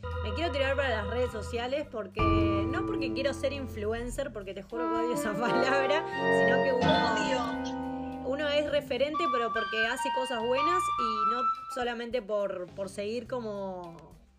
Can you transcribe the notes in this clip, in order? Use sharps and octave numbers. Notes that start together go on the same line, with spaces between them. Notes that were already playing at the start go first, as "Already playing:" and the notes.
E2 B4 B5 D#6 F6 A#6
F1 A2 D6 D7
E4
D4
F3 G4 A#4
G4
F#2 C#3 A#5
E2 C4 D#4 B4 F5 A5
D6
G6
A#5
D6
E6